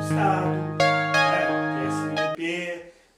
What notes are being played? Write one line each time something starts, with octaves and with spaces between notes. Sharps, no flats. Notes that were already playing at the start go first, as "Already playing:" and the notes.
Already playing: G#2 D#3 D#5 G#5
D#3
D#3
D#3 C#5 F5
D#3 D#5 G#5
D#3
G#2
D#5 G#5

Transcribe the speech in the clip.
Estado, né, PSDB,